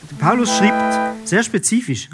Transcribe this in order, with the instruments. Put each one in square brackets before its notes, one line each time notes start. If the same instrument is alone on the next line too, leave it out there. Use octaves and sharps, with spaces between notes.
[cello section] A3
[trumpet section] E4 B4 D#5 G5